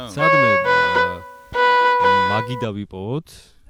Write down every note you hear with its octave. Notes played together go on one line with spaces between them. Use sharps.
C#5
B4
B4
B4